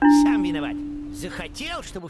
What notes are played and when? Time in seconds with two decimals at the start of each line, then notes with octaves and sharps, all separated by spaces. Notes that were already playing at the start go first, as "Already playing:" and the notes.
0.02 D4 E4